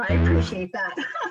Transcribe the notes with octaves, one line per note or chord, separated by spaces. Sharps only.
F2
E2
F2
E2